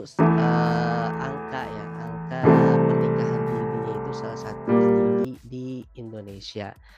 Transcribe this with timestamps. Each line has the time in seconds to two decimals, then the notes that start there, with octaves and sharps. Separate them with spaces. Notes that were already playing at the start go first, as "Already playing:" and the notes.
0.19 E2 E3 A3
2.43 C2 C3 E3 A3 C4
4.67 A#2 G3 A#3